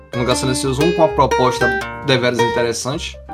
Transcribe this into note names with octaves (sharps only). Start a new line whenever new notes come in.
C#5
D4
G#4
A#4
G4
A#2
A#4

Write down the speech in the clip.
Lugar Silencioso 1 com uma proposta deveras interessante.